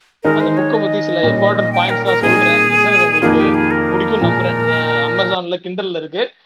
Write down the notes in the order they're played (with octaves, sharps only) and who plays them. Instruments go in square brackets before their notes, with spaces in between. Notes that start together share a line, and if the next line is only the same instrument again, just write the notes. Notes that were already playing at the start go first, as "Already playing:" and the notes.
[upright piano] D#3 G#3 D#4 [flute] A#4
[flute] C5
C#5
D#5
[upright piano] A#2 G3 C#4
[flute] G5
A#4
A#4
[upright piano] A#2 G3 C4 D#4 [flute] G#4
[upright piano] F2 D#3 A#3 F4 [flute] G#4
[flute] G4
G#4
A#4
[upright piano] A#2 F3 G#3